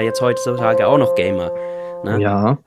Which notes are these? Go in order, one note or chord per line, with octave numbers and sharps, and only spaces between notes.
C5
F3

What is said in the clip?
jetzt heutzutage auch noch Gamer. Ne? Ja.